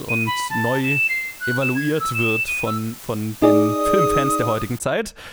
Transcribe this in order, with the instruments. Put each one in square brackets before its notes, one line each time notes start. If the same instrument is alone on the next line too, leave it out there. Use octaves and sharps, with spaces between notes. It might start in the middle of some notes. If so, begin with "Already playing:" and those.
[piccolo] D#7
B5
A5
E7
C7
F#6
E7
G#6
E6
E7
D#7
E6
[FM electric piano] D#4 G#4 D5 [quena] D#6